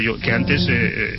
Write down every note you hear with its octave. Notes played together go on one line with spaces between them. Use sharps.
F#2 A#2 F3 F#3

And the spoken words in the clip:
Yo que antes